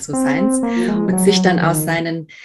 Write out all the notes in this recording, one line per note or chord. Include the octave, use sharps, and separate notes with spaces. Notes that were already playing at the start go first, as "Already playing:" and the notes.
C4
C4
A#3
G#3
F#3
F#3
F3
D#3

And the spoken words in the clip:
so seins. Mhm. Und sich dann aus seinen